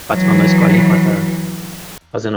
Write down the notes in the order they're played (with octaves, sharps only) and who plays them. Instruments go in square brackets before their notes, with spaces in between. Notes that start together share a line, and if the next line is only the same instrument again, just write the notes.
[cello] E3 F#3